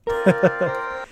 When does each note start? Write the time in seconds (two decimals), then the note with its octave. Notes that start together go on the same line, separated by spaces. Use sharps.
0.07 C4 F4 A#4 D5
0.66 C4 A#4 C5 G5